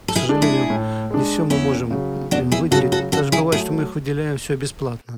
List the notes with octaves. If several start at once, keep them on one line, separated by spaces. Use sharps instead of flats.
A4
E4 G#4
G#3 D4
E4 G#4
A2
G#3 D4
E2 C#4 E4
C#3 F#3
E2 D4 F#4
E4 G#4
C#3 F#3 F#4 A4
F#4 A4
C#3 F#4 A4
E4 G#4
F#3 A3 E4 G#4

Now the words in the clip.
к сожалению, не все мы можем им выделить. Даже бывает, что мы их выделяем все бесплатно.